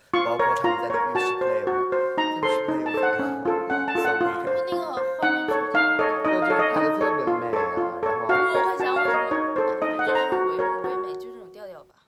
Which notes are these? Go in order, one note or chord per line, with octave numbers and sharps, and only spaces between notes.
F4 C#6
A#4 C#5
F4 A#5
A#4 C#5
F#4 A5
C5
F#4
C5
D#4 A#5
A4 C5 C6
D#4
A5
A4 C5
F#5
C#4
F4 A4
C#4 F#5
A5
F4 A4
F#5
F4
C5
F4
C5
D#4 F#5
A4 C#5
D#4 F5
A4 C#5 D#5
D#4 D#5
F5
A4 C#5
D#5
D#4 D#5
A4 C#5
F4
A4 C#5
F4
A4 C#5
F#4 F5
A#4 C#5
F#4 A5
F5
A#4 C#5
D#5
D#4 C#5
A4 C5
D#4 D#5
F#5
A4 C5
A#5
F#4
A#4 C#5
F#4